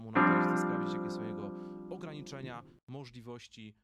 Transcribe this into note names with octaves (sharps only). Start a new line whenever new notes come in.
F3 G3 C4 D4